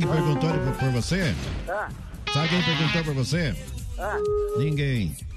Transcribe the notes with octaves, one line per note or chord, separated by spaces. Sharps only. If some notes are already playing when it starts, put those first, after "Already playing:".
F3
F3
C4
F#3
A4
G5
G#4
C3 C4
B3
C#3
G#3
G#4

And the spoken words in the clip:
que perguntou de- por você? Ah, Sabe quem perguntou por você? ah. Ninguém.